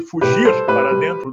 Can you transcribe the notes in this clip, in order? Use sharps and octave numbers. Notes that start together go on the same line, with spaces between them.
A2 G4 B4
G3 A4 C5
A2 G4 B4
G3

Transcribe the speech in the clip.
fugir para dentro